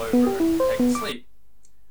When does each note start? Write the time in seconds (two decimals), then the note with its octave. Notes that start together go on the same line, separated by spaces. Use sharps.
0.13 B3
0.27 G4
0.40 E4
0.60 C5
0.80 B3
0.95 D6